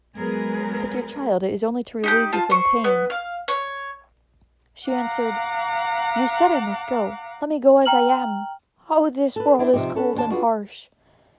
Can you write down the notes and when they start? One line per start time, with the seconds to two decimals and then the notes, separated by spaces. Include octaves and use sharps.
0.16 F#3 G#3 B3 G#4 A#4 B4
2.03 D#4 G4 G6
2.32 F4 A5
2.50 C5 C#6
2.84 B3
3.10 F5
3.48 C#5
4.88 F5 F#5 A#5 D6
7.86 G5 A#5 F6 F#7
9.36 A4 B4
9.59 C4 D4 E4
9.73 C3 F3 C4 D#4 G4
9.95 C#4 A4 B4
10.15 D#2 D4 G5 A5
10.30 D4 F4 F#4 G#4 B4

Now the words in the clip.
But, dear child, it is only to relieve you from pain. She answered, You said I must go. Let me go as I am. Oh, this world is cold and harsh.